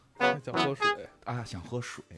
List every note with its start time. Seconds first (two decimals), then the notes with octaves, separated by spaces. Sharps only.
0.20 C#3 F#3 B3
0.51 F#2 E3 B3
0.81 G#4